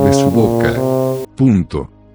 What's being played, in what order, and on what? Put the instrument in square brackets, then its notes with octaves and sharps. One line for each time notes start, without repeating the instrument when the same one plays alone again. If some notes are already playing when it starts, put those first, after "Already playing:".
Already playing: [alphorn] C#3
A#2
C3